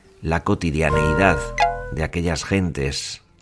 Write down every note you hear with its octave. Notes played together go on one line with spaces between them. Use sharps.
E1 A#4 D5 C6
B4 F5 G#5 B6